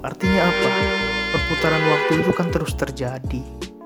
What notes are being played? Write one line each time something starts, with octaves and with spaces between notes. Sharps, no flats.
G3 F4 A#4
G4 G#4 B4